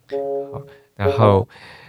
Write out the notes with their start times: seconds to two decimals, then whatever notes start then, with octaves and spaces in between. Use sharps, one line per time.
0.12 C#3
1.05 C#3
1.20 B2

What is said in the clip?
好然后，